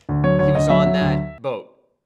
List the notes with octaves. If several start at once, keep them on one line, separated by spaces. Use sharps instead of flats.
D2
F#3 C#5
D2 C#5
D2 D#5
F#3 E5
F#3
D2